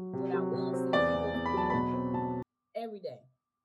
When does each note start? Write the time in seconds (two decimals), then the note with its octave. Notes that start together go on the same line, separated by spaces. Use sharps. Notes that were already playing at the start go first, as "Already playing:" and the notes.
Already playing: F#3
0.13 C3
0.34 F#3
0.53 C3
0.73 C4
0.93 E2 D5
1.13 E2
1.34 E2
1.46 B5
1.54 F#3 A5
1.70 B2 B5
1.93 C4
2.13 B2 A5